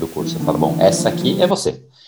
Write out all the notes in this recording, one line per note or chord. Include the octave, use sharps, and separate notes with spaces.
E3
D3
E3
F3
F3
G3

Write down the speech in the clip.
do curso. Eu falo, bom, essa aqui é você,